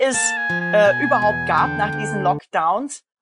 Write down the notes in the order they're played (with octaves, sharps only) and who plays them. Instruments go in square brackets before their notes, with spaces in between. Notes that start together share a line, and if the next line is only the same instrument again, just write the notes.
[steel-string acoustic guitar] A#3 [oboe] A5
[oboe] G#5
[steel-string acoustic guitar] F3
[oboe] G#5
[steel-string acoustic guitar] B2
E2
[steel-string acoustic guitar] D3 [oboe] G5
[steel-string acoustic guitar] D2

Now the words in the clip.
es äh, überhaupt gab nach diesen Lockdowns